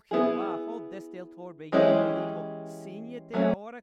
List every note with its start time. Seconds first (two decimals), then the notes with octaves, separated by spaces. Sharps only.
0.11 B3 E4 G#4
1.72 E3 G#3 C#4 E4 G4
3.34 F#3 A3 C#4